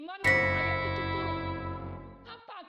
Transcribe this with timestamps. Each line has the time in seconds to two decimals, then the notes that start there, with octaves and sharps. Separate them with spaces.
0.24 F#1 F2 E4 F#5 A#6 B6 C#7